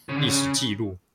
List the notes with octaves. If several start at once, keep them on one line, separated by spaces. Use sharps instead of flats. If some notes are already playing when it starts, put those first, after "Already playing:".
C#3
D3
C#3